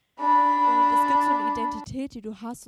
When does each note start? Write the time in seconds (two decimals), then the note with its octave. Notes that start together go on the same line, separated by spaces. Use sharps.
0.19 D4 B5